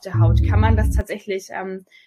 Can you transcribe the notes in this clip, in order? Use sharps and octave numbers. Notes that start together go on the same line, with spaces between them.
A2
C#2
F#2
F#2
C2
A1